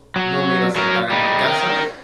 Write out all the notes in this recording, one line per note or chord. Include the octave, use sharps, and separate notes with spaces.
F#3
F#3 A#4
G3 D#4
A#4 G5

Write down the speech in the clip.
no me iba a sentar en mi casa,